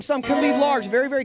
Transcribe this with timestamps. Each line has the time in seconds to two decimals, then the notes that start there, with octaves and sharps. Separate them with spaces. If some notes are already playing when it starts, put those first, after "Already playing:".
0.23 A#3
0.29 B3
0.35 D#4
0.42 B4
0.48 B3